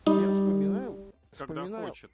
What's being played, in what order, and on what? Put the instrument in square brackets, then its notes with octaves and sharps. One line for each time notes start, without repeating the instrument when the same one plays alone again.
[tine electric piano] G3 [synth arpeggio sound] D#4